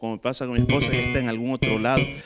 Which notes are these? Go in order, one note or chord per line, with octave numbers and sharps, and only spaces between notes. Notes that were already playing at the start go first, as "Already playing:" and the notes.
B2
A#2
A#2
B2
C3
C#3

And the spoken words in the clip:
como pasa con mi esposa, ella está en algún otro lado,